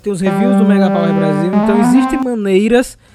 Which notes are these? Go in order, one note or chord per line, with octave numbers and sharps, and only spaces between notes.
G3
G#3
A3
A#3
B3
C4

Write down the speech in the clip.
Tem os reviews do Mega Power Brasil, então existem maneiras